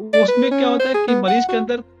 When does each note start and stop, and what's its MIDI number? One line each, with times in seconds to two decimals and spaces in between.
0.14 0.25 74
0.28 0.47 71
0.51 0.75 61
0.80 0.92 72
0.94 1.07 68
1.08 1.20 59
1.28 1.48 78
1.49 1.63 66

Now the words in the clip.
उसमें क्या होता है कि मरीज़ के अंदर